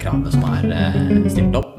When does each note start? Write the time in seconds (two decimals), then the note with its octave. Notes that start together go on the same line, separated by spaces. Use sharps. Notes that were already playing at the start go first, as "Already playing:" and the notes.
Already playing: G#1
0.12 C#3 C#4
0.33 C#3 B3
0.48 A#3
0.54 F#2
0.63 A3
0.74 F#2 G3
0.95 C#3 G3
1.10 G#3
1.15 F#2
1.25 G3
1.36 G#1 F3
1.40 F#3